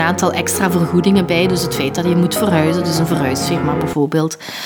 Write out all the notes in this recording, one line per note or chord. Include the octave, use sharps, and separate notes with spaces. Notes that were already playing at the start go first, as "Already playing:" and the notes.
Already playing: F#2 C#5
F3
F#2 B4
F3 A#4
F2 G#4
F3 G#4
F2 G#4
F3
C#2 G#4
B2
C#2 A#4
B4
B2 A#4
G#2 G#4
D#3
A#4
G#2 B4
D#3
F#2 D#5
F3
F#2 C#5
F3
C#2
C#3 F3
C#2
C#3 F3
F2
B4
F3 G#4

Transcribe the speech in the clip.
aantal extra vergoedingen bij. Dus het feit dat je moet verhuizen, dus een verhuisfirma bijvoorbeeld,